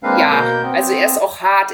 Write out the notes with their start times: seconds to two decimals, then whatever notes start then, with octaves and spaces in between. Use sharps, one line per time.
0.03 G#3 A#3 C4 D4 B4 F5
0.30 B2 A#3 A#4 G6
0.62 B3 C4